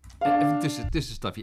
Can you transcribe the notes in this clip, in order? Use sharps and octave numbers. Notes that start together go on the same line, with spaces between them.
D4 F5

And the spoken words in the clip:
even een tussen, tussenstapje.